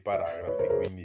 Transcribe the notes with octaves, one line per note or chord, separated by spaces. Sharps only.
D5 E5
B4 C#5
A#4 C5
G#4 A#4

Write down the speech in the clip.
paragrafi, quindi